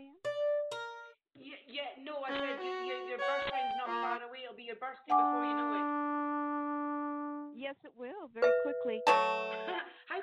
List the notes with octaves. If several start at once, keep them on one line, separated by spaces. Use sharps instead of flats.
D5
A#4
C#4
F#4
C#5 F#5
G5
A#3 F4
D4 F#5 G#5 D6
B4 E5
F#3 A3 A5